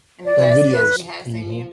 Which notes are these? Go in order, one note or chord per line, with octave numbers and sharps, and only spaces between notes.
D5
B4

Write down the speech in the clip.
in the grass. videos. Yes, you have seen me mm-hmm.